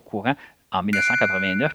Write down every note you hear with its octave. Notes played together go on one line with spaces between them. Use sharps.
F#6 C7 D7